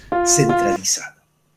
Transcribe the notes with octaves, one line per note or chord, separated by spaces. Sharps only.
F4
F4